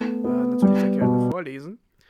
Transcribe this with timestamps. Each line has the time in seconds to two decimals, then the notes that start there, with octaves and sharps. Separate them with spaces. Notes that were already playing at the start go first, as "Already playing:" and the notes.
Already playing: A3 B3
0.24 B3
0.62 G3
1.01 B2